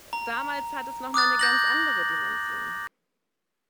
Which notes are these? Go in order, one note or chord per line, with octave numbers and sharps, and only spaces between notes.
A#5
D6 D#6 F#6 A6
G6 A#6 F#7